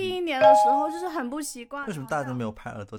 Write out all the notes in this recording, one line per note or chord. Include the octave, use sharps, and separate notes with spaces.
D#5 G#5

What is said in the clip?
第一年的时候就是很不习惯，为什么大家都没有拍耳朵？